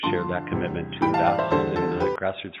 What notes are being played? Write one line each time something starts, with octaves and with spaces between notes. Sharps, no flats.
G2 D3 F3 A5 C6
E2 C3 G3
A2 E3 G3 G5 B5
F5 A5
D5 F5
C5 E5
E2 D3 G3 A4 C5
A4
G4 B4